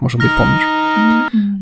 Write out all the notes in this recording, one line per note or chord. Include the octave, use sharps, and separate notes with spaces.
D#4 F6 A#6 F7